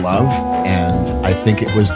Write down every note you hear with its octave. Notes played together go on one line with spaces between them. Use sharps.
B3 C#5 F#5 G#5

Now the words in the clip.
love. And I think it was